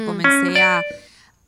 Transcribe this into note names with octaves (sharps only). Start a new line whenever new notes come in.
C#4
D5